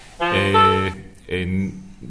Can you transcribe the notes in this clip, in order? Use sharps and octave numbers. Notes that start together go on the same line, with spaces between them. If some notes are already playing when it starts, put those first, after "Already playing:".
F3
A4